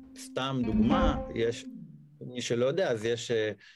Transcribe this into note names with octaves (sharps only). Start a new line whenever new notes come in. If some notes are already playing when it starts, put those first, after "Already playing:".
Already playing: C4
A#3
A3
G3
C4
C4
D3